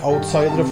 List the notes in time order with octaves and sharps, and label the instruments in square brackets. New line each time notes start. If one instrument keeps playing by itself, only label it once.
[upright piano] G2 D#3 G5
G5
C3 D#3 A5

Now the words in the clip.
outsider og